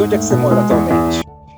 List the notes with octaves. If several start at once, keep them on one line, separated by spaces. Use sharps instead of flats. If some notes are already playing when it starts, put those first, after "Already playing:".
Already playing: G#2
A3
B2
G#3
E2
E2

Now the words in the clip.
onde é que você mora atualmente.